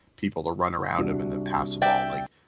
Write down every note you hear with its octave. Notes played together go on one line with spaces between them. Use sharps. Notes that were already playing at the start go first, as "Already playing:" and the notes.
C2 D4 F#4
D5 E5 G5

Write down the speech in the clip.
people to run around him and then pass the ball. Like